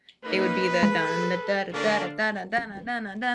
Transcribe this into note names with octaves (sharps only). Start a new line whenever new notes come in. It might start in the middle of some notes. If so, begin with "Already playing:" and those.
A#3 C#4 D#4 B4
G#3 G#4 A4
D3 A#3 C#4 D4 F5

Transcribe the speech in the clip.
it would be the dun da da da da da da da da da da